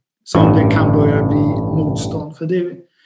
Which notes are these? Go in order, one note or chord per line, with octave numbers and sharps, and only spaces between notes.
A1 G2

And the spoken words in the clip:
som det kan börja bli motstånd, för det